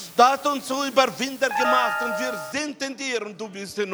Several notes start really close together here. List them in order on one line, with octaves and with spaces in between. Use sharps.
G#5 A5 F6 D#5